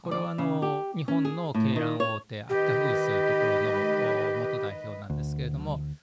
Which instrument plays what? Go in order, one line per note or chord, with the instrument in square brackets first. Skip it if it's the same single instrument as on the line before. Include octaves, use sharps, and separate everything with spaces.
[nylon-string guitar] D5
C#3
G4
C#4
G#4
A2
D#3
C#5
[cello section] D#3 B4 D#5 [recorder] G4
[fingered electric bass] D2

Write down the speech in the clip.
これはあの、日本の鶏卵大手、秋田フーズというところの元代表なんですけれども、はい